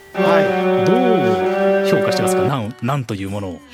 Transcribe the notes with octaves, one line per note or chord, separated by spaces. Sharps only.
G3
F#3
G3
F#3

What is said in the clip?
ははい。どう評価してますか？なんなんというものを。